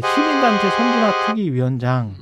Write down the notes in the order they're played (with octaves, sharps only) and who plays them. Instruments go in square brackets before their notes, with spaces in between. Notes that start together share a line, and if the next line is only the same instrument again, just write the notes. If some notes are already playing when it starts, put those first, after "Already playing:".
[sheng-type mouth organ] G4 G#4 C5 D#5 F#5 G#5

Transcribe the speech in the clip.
시민단체 선진화 특위 위원장.